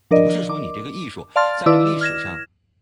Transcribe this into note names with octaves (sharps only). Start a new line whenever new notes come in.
F3 D4 A#4 D5 D#5
D6
D5 F5 A5 C6 F6 A6
D#3 E4 B4 D5 D6 E6
F6 G#6 A#6 E7